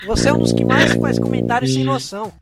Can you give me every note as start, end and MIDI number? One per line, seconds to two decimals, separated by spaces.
0.15 1.54 34
1.61 1.95 48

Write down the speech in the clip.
Você é um dos que mais faz comentários sem noção.